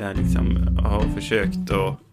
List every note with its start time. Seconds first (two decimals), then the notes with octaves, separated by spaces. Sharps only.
0.15 B1 F2
1.00 D#3 D4
1.42 F#3
1.71 C#3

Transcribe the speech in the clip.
Jag liksom har försökt att,